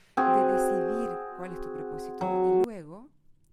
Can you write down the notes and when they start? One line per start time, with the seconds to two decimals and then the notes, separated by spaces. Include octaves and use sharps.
0.17 C4 F#4 G#4
2.21 F#3